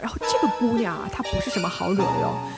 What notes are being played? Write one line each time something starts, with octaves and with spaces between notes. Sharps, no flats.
D#4 A#4 B4 A5 E6 G#6
G4
D5 G#5 A#5 A#6
F6 F#6 D7 D#7
B2 F#3 C#4 G#4 A5 A#5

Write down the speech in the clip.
然后这个姑娘啊，她不是什么好惹的哟。